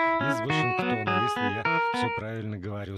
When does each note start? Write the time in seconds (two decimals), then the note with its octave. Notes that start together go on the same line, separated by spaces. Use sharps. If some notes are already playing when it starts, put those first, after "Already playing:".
Already playing: E4
0.21 C#4
0.50 D#3 F#4
0.79 F#3 B3
1.07 F#3 G#4
1.36 B3
1.65 E3 A#4
1.94 B3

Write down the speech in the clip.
из Вашингтона, если я все правильно говорю.